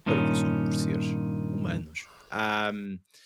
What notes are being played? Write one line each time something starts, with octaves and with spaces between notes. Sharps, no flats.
G2 A#2 D#3 C#4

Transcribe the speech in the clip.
para o consumo por seres humanos. Um,